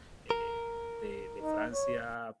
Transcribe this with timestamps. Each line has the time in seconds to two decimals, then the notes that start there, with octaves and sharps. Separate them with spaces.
0.30 A#4
1.43 D#4
1.73 C#5